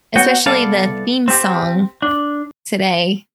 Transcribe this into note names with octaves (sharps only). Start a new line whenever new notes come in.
B3 F#4 C#5 G5
C2 B3 A4 D5 F5
C4 G4
D4